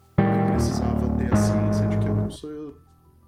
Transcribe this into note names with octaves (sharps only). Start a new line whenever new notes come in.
A2 D#3 G3
D#2 A#2
D1
A1 G#2 G#3